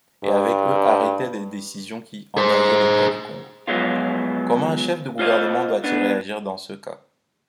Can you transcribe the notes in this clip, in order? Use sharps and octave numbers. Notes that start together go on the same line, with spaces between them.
G2
G#4 C5
F3 F#3 G#3 B3 F4
F4 C5 D#5 F5
B3 D4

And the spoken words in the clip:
et avec eux arrêtaient des décisions qui engageaient l'État du Congo. Comment un chef de gouvernement doit-il réagir dans ce cas?